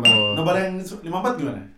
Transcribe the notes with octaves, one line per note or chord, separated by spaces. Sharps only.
F7